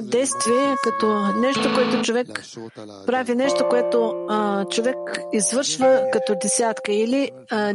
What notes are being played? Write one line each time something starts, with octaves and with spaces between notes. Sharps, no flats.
C#5
A3 B3
F3 C5 D5 C#6
C5 G5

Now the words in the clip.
действие е като нещо, което човек прави, нещо, което а, човек извършва като десятка или а,